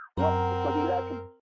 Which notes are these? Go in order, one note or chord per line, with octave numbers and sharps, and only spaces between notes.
F#2 C4 A#4 F#5 A#5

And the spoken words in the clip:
مواقف اقتصادية. لكن